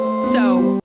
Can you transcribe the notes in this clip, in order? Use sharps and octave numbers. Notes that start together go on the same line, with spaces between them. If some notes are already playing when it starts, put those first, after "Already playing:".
Already playing: A3 C5
B3
G3